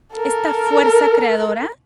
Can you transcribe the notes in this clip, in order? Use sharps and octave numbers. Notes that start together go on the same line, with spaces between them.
A4 A#4